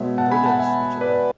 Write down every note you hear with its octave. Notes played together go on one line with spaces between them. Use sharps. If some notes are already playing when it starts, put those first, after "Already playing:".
Already playing: B2 G#3 B3 C#5 E5
F#5 A5
G#5 B5
F#5 A5
E5 G#5
B4 D5